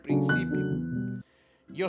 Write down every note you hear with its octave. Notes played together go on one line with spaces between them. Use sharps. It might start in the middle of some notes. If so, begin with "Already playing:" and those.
C#3 F#3 A3 D4
E2 F#6
C#3 F#3 A3 D4
E2
B2 G3